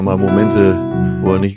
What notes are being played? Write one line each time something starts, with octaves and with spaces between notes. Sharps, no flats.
C3 G3 B3 D4
F#4
E4
E2 C3 F#3 F#4
D4